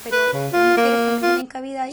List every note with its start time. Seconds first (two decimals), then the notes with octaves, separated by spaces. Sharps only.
0.12 B4
0.33 C#3
0.53 F4
0.77 A#3
1.23 F4